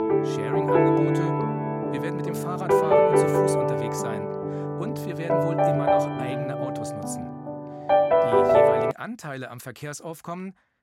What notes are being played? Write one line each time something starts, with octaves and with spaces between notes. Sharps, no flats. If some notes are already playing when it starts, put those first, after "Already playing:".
Already playing: A3 E4 A4
D3 G4
D3 G4
B4
E4 A4
D3
A3
D3
A3
G3 G4 B4
A4 D5
D3 G4 B4
G4 B4
D4
G3
D3
D3
D3 B4 E5
D5 G5
D3
D5 G5
B2
D4
B3
D4
D4 D5 G5
B4 E5
B3 G4 B4
E5
A4 D5